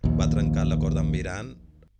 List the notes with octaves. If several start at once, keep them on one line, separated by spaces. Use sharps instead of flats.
A#1 D#2